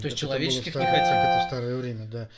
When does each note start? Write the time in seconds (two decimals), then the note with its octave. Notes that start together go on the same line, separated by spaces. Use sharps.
0.79 F3 G5